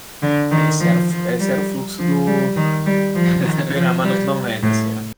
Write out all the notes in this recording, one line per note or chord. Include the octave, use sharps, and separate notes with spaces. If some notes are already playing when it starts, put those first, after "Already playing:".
D3
D#3
F3
F3
G3
F3
G3
D#3
G3
F3
D#3
F3
G3
A2